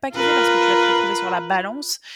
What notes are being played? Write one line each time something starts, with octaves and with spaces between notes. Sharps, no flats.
F4 A#4 B4